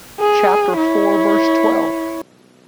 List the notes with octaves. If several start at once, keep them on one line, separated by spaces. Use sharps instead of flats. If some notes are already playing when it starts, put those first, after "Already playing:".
G#4
E4 C#5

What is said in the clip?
chapter 4, verse 12,